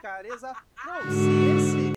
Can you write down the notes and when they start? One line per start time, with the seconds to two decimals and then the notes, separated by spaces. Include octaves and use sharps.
1.06 G#2 D3 F#4